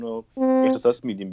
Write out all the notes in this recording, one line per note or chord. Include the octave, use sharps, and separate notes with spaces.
C4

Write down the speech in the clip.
رو اختصاص میدیم